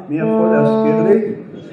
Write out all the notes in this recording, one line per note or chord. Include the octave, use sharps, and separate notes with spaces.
A3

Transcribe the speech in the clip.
מי יכול להזכיר לי?